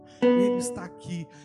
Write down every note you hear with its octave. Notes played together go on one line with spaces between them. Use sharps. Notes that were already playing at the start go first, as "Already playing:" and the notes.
B3